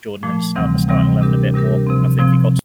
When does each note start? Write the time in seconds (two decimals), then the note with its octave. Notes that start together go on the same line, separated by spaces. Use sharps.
0.23 A#2 F3 A3
0.56 D2 C3 E3 G3 C4
0.88 D2 C3 E3 G3 C4
1.21 C3 G3 D4 G4 A#4
1.54 C3 G3 D4 G4 A#4
1.86 C3 F3 C4
2.19 C3 F3 C4